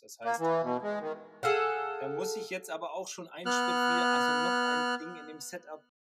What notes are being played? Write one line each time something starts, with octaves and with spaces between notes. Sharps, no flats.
A#3
E3
B2
G#3
D#3
G#4 A4 F5 F#5
B3 F6 F#6